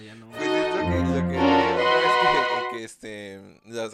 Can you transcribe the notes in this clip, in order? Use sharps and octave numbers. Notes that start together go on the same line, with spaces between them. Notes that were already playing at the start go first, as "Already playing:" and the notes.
D#4 F#4 A4 D#5
F2 F3
C#4 D4 F4 F#4 A4 A#4
F#4 B4 D#5 F#5 B5 C6